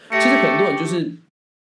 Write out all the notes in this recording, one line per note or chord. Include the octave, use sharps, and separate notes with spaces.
A3 G4 E5 A#6 C#7